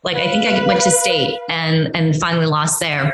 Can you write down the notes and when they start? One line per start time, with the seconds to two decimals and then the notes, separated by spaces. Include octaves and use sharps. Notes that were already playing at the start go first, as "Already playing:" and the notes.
0.15 B4 F5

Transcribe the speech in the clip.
Like i think i went to state and and finally lost there.